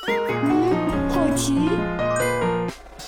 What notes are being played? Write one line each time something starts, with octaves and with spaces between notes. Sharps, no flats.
G#3 A#4
A#2 G#4
A#2 F#4
F3 D#4
D#4
G#3 C#4
A#2 C#4
A#2
F3
F4
G#3
A#2 D#5
A#2 B4
F3 A#4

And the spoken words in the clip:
嗯，好奇。